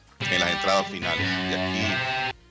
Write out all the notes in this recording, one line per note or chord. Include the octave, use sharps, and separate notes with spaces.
G3
B3
F#2
G4 E5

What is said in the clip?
en las entradas finales. Y aquí